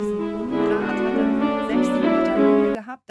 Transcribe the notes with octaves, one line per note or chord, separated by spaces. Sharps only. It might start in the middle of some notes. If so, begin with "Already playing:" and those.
Already playing: G#3
E4
D3 G#3 B3 D4 E4 G#4
D4 F#4
D3 A3 C#4
D4
F#3 B3 D4
E4
G#3 C#4